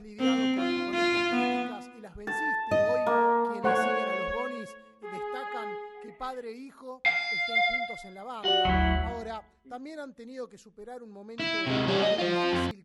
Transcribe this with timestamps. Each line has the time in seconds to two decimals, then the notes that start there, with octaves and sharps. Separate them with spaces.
0.19 C4
0.57 F4
0.94 F4
1.31 B3
2.27 A5
2.71 D#5
3.06 A#3
3.64 A3 C5 C#5 F#5
5.04 G#4
7.06 F5
8.44 F#4 G4 D5 F#5
8.65 G1 D2 F#3 E4
11.40 E4
11.67 C3 G#3
11.88 G3 C#4
12.03 D#5
12.19 F4 C5
12.53 F2